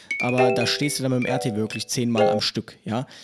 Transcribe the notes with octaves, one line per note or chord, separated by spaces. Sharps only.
C#7
D7
D#7
G4 B4 E5 G5 E7
E7
D#7
C#7
D7
B4 D5 F#5 D#7
E7
G#4 C5 D#5 G5 F7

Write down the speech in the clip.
aber da stehst du dann mit dem RT wirklich zehnmal am Stück, ja,